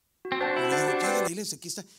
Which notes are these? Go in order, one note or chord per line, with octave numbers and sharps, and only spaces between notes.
F#4
C4
D4 C5 F#5 A5
E4 F#4
D4 C5 F#5 A5
D4 G4
C4 B4 D5